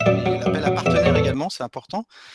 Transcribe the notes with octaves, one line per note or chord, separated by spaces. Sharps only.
E5
F#2 D5
F#3
F#2
F#3
E2 E5
D5
E2 C#5
A4